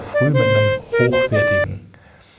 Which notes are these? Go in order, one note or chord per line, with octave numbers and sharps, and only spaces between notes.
D5
C5
A#4
C5
D#5
D5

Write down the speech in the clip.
früh mit einem hochwertigen